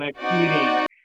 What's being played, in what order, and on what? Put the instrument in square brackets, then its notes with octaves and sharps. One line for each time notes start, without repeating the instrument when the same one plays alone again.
[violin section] C4 D#4 F#4 D5